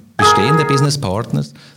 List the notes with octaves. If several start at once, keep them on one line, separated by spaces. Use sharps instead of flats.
G#4 A#4 G#5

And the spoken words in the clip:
bestehenden Businesspartners